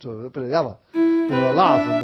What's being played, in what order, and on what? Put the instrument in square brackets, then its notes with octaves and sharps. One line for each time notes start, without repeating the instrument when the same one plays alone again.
[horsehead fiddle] E4
C4 B4
D4 E5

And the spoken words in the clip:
to a bit of the other, a bit of the love and